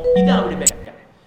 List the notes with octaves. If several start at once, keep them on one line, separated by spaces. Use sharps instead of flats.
B4
F#3
A#4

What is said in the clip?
ఇది ఆవిడ బెంగ